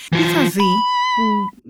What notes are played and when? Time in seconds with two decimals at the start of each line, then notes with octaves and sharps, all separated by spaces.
0.13 E3 F4
0.60 B5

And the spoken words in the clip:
Τι θα δει που,